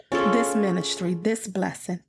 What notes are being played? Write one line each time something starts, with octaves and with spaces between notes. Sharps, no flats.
C#4 F4 G#4 A4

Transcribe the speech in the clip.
this ministry, this blessing.